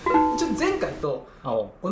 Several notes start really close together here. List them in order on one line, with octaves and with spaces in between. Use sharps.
F#4 B4 D#4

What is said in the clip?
一応前回とおう。